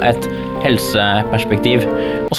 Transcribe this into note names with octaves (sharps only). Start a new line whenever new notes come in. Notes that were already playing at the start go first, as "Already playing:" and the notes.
Already playing: E2 C3 G3 A#4
A#4
E2 C5
C3 G3
C2 A#4
A#2 A3 A4
C2 D4
C5
A#2 A3 A#4
A#4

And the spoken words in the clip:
et helseperspektiv. Og